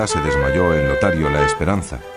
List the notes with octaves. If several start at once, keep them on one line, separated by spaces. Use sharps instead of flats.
A4
B4
C5
A4
A4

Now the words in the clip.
desmayó en Lotario la esperanza,